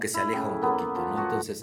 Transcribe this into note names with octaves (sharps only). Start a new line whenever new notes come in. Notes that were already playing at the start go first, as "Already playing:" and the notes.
E4
A2 C#3
A#3 B3
F3
F3 F#4 C#5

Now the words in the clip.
que se aleja un poquito, ¿no? Entonces